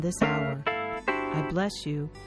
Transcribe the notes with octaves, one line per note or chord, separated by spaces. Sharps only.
A3 C#4 A4 A#4 E5 F5
E4 A4 F5
D4 E4 F#4 G4 C5